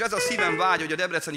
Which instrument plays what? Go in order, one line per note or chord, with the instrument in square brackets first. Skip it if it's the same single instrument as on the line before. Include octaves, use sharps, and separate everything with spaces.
[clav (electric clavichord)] B4
E5
G#4
A4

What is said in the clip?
ez a szívem vágy, hogy a Debreceni